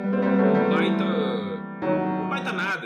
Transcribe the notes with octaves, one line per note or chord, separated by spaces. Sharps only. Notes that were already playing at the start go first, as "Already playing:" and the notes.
Already playing: G3 B3
C4
G3 B3
F#3 A3
E3 G3
D#3 F#3